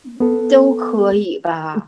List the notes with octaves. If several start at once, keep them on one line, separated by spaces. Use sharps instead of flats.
B3 A4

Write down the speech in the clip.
都可以吧？